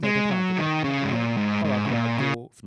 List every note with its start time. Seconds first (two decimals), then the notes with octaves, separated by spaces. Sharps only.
0.03 G#3
0.31 F#3
0.57 D#3
0.84 C#3
1.04 G#2
1.11 A#2
1.37 G#2
1.64 G#2
1.86 C#3
1.91 A#2
2.17 C#3